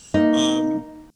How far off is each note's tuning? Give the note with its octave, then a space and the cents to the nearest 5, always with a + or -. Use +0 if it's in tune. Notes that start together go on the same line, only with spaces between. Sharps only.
A#3 +0 D#4 +0